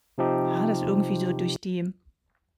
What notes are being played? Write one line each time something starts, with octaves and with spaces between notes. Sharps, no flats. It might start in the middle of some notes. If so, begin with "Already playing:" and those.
C3 F3 C4 D#4 G4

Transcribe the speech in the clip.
ja, das irgendwie so durch die